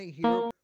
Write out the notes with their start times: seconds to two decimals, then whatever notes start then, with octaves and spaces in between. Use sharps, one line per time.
0.24 A#3